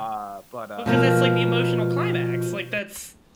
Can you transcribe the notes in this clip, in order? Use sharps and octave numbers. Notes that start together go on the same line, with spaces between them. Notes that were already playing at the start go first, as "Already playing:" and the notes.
B2 F3 A#3